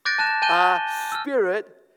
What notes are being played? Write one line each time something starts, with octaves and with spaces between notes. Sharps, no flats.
D6 F#6 G6 A6 A#6 D7
A5 F#6 E7
G#5 A5 F#6 G6 D#7 G7
E6 F6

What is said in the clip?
are spirit